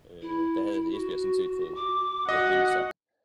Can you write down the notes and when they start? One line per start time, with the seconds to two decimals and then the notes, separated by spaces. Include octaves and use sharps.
0.22 E4
0.90 F#4
1.75 D6
2.29 F#4 D#5 F#5